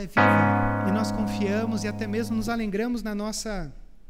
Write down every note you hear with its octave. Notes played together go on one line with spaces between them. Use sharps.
G#2 B3 C#4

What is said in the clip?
é viva e nós confiamos e até mesmo nos alegramos na nossa,